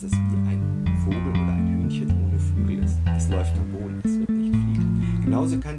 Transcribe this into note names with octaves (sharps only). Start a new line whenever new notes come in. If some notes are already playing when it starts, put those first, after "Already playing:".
Already playing: G3
G2
G3
D3
F2
F2
F2
A3
D3
F2
D3
G3
E2
E2
E2
G2
G2
A3
A3
A2
F3
A2
C4